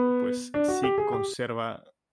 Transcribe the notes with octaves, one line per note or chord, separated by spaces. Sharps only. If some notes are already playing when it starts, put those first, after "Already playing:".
Already playing: B3
D4
F#4
G4
G#4
G4